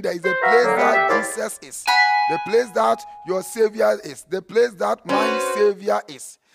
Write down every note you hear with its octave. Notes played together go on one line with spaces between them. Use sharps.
C5
F#4 B4 E5 F5 A#5
A2 D3 F#3 A#3
G3 A#3 B3
G4 E5
D#2 G#2 E4 F4 D5
F#5 G#5 B5
C#4 F#4 B4 C5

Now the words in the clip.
There is a place that Jesus is, the place that your Savior is, the place that my Savior is.